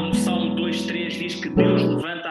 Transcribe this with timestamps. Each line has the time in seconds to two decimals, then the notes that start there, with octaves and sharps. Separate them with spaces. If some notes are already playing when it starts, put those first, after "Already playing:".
Already playing: F#2 E3
0.13 G#3 B3
1.56 B2 F#3 G#3 A3 D4 A4 C#5